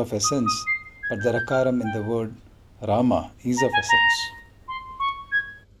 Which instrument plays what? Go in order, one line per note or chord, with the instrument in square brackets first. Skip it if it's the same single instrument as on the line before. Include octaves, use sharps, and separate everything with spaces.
[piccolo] D#6
D#6
C7
G#6
G6
G6
F6
G5
A#5
G#5
A#5
C6
C#6
G#6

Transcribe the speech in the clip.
of essence, but the Rakaram in the word Rama is of essence.